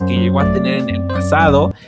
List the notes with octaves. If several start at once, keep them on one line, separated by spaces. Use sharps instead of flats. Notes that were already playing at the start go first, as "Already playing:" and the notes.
Already playing: F#2 C5
F#3
A3 D5
C4
F#2
C5
F#2 D5
F#2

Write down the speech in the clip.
que llegó a tener en el pasado.